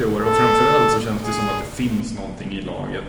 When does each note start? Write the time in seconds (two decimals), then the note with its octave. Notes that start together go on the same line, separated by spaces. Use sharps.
0.24 A4
1.24 G#4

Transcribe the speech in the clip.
i år. Och framförallt så känns det som att det finns någonting i laget.